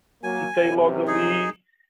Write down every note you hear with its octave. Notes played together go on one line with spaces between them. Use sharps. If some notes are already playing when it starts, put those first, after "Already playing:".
F#3 A#3 G#5
F#2 C3
D#4 G#4